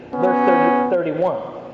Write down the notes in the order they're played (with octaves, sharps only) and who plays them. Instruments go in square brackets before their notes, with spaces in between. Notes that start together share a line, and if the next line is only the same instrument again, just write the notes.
[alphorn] B3 [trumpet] C#4